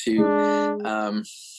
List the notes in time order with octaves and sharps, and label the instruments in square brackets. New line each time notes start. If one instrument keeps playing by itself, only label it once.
[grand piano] G#3 [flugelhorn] D4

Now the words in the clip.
to um